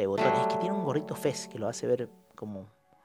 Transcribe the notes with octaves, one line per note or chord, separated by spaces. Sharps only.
F#3 G3 A3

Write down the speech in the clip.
de botones. Es que tiene un gorrito fez que lo hace ver como